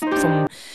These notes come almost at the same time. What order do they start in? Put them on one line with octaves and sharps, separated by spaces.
D#4 C5 G4 D4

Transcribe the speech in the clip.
vom,